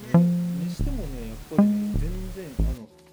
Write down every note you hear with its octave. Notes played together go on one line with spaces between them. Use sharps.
F3
D1
G#3
D1
A1